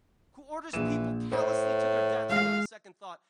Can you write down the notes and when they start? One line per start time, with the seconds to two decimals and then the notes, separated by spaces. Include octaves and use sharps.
0.73 A#1 E3 E7
1.32 A2 C5
2.30 G#3 F5